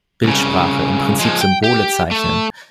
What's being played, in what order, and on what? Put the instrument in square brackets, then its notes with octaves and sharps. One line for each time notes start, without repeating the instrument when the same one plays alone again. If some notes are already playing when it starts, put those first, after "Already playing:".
[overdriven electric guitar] C2 C#3
F3 G#3
G5
G4
A3